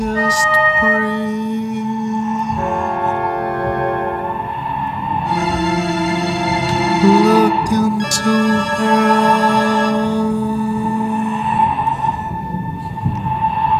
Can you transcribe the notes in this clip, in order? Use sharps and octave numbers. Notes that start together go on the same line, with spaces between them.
D#5
A3 F4 G4 C#5
F3 E4 F5 A5 C7
D5 E6 G#6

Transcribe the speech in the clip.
Just breathe. Look into her eyes.